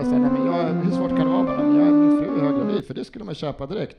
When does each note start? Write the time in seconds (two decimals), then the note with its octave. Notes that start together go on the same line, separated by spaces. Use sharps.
0.01 B3
0.25 C4
0.50 F4
0.68 F3
0.92 C4
1.11 C4
1.47 D5
1.59 D4
2.28 C#4
2.62 G#3